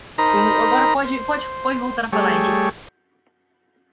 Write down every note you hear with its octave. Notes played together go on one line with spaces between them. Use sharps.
D#4 A#4 C5 A#5 B5
C5
G3 A3 G#4 C#5